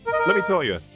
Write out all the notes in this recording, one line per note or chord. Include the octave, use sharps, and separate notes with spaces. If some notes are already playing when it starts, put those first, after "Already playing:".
A#4
D#5
A#4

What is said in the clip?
Let me tell you,